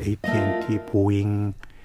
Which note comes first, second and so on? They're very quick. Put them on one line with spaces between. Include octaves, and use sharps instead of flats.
D#5 A3 A#4 F4